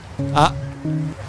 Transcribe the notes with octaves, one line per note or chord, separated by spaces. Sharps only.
C#3 C#4
D#3 D#4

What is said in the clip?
Ah,